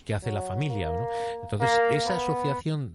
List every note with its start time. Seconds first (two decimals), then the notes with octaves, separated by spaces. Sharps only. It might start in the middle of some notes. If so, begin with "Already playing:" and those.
0.23 F#3
0.69 A#3
1.61 A#3
2.06 B3